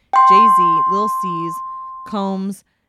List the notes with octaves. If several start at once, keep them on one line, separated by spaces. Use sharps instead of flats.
G5 C6